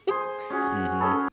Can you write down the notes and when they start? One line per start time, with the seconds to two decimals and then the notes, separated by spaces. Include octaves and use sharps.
0.09 G#4 C5
0.50 C#4 F#4 G#4
1.00 C#4 G#4 A4 B4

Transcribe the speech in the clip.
mm-hmm.